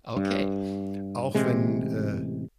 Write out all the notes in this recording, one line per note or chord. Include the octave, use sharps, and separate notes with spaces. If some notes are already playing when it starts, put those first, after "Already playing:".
G2
A1 C3 G#3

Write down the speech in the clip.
Okay. Auch wenn äh,